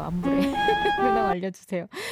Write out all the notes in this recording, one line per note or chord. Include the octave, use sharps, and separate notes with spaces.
C#4
G#5
G4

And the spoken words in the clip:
안부래 근황 알려주세요.